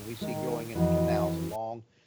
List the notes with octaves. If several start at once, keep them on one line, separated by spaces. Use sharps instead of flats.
D#3 G#3
F2 E3 F#4 D#5